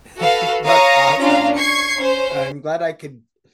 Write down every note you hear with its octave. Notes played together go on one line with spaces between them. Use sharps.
F#4 A4 B4 F5
C#5 F5 A#5 C#6 D#6 A#6
C#4 D4 F4 F5 A#5
C#6 G#6 C7 C#7
C#4 C5